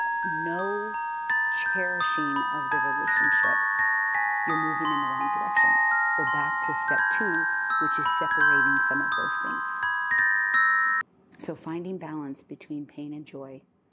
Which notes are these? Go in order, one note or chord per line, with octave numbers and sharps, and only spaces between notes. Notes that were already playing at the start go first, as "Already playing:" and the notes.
Already playing: A#5 G#6
G6
D#6
A#5
B5 A6
G6
D#6
B5
A5 G#6
F#6 A#6
A6
G#6
A6
C#6 A6
A5 A#6
G#5 B6
D#6
C6
G#5
A5 A#6
F6
C6
A5
G6
B5 G#6
G6
E6
B5
G#6
C6 G6
G6
D#6
C6
B5 G#6
A#6
G6 A6
E6 A#6